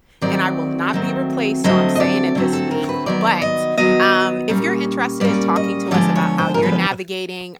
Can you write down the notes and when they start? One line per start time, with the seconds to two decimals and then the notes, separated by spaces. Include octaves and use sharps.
0.21 D#3 F#3 A3 C4 D5
0.93 D#3 F#3 A3 C4
1.64 D3 F#3 A3 C4 D#5
1.96 D#5
2.00 D5
2.35 D3 F#3 A3 C4
2.53 A4
2.71 A#4
2.89 B4
3.06 D#3 F#3 B3 D5
3.42 D#5
3.78 D#3 F#3 B3 D#5
4.49 A#2 G3 A#3 C#4
5.20 A#2 G3 A#3 C#4 D5
5.56 D#5
5.91 D3 F3 G#3 B3 D5
6.15 C#5
6.38 C5
6.54 A#4
6.62 D3 F3 G#3 B3 B4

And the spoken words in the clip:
And I will not be replaced. So I'm saying it this week. But um, if you're interested in talking to us about how you're navigating